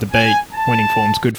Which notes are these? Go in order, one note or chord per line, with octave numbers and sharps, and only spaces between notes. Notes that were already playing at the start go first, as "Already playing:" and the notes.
G#5
A5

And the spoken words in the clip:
to beat. Winning form's good